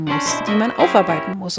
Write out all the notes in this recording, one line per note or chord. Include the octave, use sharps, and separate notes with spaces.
C#4 D4 C5 D5 F#5
B2 E4 C5
A#3 E4 F#4 D#5 E5
F#3 C#4 E4 G4 G#4 C5
C#4 E4 A#4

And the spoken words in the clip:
muss, die man aufarbeiten muss.